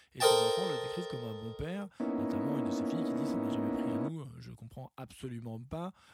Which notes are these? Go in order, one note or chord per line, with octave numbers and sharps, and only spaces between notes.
A4 A#4 C5 D#5 G5 A5
A#3 B3 C#4 D#4 E4